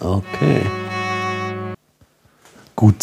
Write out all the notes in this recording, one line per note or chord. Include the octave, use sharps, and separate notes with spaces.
G#2 F#3 F#4
F#4